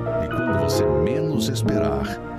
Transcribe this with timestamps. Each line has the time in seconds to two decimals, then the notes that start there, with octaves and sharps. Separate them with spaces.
0.06 A#4 E5
0.31 E4 D#6 F#6
0.47 G2 C3 G#4 B4 E5 A#5
0.72 E4 F#4 G#4 C5
1.34 A2
1.65 G3 G#3 D#4 E5